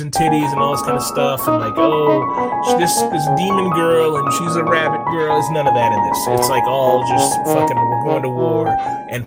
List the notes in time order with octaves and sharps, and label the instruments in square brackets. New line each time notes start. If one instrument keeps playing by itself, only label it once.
[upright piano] G5
[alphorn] A#3 [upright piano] G#5
[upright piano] A#5
[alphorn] A#3 [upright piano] C#6
[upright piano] D#6
[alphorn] B3 [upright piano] E6
[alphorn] B3
[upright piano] C#6
[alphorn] D#4 [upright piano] D#6
[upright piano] D#6
[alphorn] E4 [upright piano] C#6
[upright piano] B5
[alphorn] D#4 [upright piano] B5
[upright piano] C#6
[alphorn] B3 [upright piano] B5
[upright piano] G#5
[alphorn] B3 [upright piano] G5
[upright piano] G#5
[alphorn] A#3 [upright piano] G#5
[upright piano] G5
[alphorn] C#3 [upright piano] G5
[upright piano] G#5
C#6
[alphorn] A#2 [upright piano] B5
[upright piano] D#6
[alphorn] B2
[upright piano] C#6
D#6
[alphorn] A#2 [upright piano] D#6
[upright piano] C#6
G#5
B5
G#5
A#5
G#5
A#5
A#5
B5
[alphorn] B2 [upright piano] G#5
[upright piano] B5
A#5
G#5
[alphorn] B2 [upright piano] G#5
[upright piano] A#5
G5
[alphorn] C#3 [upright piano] G#5
[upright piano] G#5
[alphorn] D#3
[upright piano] A#5
A#5
G#5
[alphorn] D#3
E3
[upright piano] G5
G#5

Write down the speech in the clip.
and titties and all this kind of stuff and like oh sh- this is a demon girl and she's a rabbit girl it's none of that in this it's like all just fucking we're going to war and